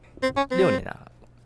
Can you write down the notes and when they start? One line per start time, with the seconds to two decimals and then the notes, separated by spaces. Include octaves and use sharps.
0.23 C4
0.37 C#4
0.51 C4